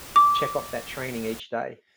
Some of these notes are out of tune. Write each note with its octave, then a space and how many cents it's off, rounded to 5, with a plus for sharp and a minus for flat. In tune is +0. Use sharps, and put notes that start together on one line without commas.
D6 -10